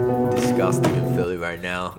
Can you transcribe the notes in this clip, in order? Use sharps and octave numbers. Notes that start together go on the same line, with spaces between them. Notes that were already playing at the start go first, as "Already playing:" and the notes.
Already playing: B2
B3
B2
B3
F3
C3
F2
B3